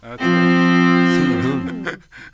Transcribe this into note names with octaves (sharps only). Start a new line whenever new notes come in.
F3 C4